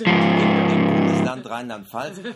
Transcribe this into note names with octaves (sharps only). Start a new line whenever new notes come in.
G#2 F3